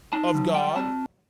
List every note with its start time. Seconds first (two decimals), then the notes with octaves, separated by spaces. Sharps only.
0.13 D#4 A5
0.35 F#3
0.55 G3 G5
0.76 C4 A5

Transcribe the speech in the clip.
of God.